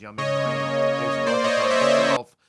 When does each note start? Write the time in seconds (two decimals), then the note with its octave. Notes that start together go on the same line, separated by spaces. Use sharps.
0.18 C#3 C#5 D#5
0.46 A#3
0.73 C#3
1.00 A#3
1.27 A#3 C5 D5
1.44 C#5 D#5
1.53 A#3
1.62 D#5
1.71 E5
1.80 C#3 C#5 D#5